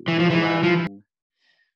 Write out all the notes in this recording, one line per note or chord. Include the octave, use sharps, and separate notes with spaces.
E3
F3
E3
F3